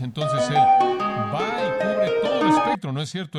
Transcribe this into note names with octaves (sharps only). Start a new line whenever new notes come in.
D#5
B3
G5
F#4
G#3
A4
C5
D#5
A#4
D5
D#4
G#5